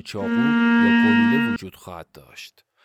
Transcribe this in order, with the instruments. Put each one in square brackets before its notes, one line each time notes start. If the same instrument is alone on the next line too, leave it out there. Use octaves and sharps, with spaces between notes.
[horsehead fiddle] A#3